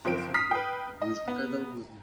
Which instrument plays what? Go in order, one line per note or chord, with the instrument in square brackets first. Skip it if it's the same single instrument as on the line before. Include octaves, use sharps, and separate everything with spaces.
[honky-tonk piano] F#1 F3 C4 D7
D#6 F6 B6 C7
B4 G5
D#5
B3